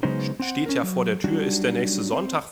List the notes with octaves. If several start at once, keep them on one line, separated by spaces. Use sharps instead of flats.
C#3 F#3 G#3 B3 D#4 C5
C4 F#5
C#4 A#4
F#3
F#3 G3 D4 D#4 F#4
C4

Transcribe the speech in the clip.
steht ja vor der Tür, ist der nächste Sonntag.